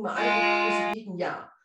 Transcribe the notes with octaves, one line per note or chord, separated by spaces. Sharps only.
G#3 F4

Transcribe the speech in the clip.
Maar eigenlijk is het niet een ja.